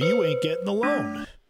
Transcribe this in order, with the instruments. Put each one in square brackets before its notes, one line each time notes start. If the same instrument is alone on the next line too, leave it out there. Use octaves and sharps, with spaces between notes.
[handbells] B4 C5 C#7
A3 D4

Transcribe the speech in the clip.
you ain't getting the loan.